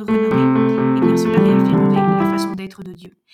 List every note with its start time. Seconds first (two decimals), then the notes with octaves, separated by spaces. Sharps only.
0.08 A3
0.31 C3
0.55 A3
0.78 C3
1.02 F3 A3
1.25 A3
1.37 G3
1.48 C3
1.72 D3 G3
1.96 G4
2.07 G3
2.20 E4